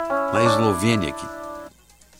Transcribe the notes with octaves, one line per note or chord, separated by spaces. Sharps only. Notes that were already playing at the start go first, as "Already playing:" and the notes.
Already playing: E4
C#4
C#4
D4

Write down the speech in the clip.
na Eslovênia, que